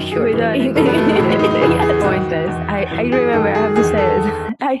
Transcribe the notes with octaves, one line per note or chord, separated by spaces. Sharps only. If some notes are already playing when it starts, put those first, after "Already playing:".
Already playing: F#2 D#3
G#4
F#2 E3
F#2 C#3 E3 A4
B3
A3
G#3
A2 E3 F#3
G#3
D#4
D#4
E2 C#3 E3 G#4
G#4
G#2 D#3 F#4
E2 D#3
F#2 E3
G#4
F#2 D#3 A4
G#4
E2 D#3 G#4
A4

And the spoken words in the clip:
short. We don't agree with this. It's yes. pointless. I, I remember, I have to say this. I